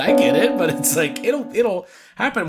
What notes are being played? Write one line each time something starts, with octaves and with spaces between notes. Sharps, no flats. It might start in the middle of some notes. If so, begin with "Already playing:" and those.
B3 C#4 D4 C#5 F5